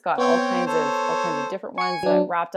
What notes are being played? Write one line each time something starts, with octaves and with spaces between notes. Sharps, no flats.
B3 C4 C#5 G5
A4 C5 C#5
G#5 C#6 C#7
F#3 D4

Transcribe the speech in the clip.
got all kinds of all kinds of different ones uh, wrapped